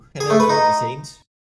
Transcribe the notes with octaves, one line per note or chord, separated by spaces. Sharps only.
G#4
A3
B4
D#4